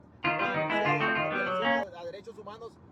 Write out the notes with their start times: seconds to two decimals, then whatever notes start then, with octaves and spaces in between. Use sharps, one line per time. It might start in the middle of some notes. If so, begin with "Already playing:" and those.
0.24 D#3 F4
0.39 G3 B3 F4
0.54 D#3 D#4
0.69 G#3 B3 E4
0.85 D3 F4
1.00 F3 A3 C4 F#4
1.15 D#3 F4
1.31 G3 B3
1.46 F#3
1.62 A#3 C#4